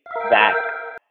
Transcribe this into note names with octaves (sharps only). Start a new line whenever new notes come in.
A#4 E5 F5 G5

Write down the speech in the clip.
that